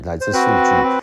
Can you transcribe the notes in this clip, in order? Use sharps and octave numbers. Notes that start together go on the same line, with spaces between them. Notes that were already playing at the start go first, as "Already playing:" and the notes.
C5
C4 F#4 B4
C4